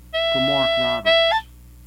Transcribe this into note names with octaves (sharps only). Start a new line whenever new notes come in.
E5
E5
A5